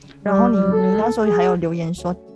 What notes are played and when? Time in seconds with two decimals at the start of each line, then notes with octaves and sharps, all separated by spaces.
0.24 G3
0.51 G3
0.72 A4
1.22 G#4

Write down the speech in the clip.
然后你你那时候还有留言说